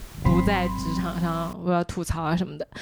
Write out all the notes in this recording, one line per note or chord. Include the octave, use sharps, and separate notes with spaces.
G#1 F#3 C4 B5 C6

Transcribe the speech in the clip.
不在职场上我要吐槽啊什么的。